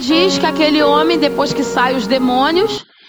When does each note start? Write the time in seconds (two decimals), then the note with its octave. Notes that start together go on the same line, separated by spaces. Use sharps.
0.10 F#3 C#4 C#5
0.28 C#3
0.46 C#4
0.63 C#4
0.80 F#3 A#3 A#4
0.97 F#3
1.15 C#3
1.32 F2
1.49 A#3 A#4
1.68 F#3
1.84 C#3
2.02 G#3
2.19 C#3 G#4
2.36 C4
2.53 C3 G#4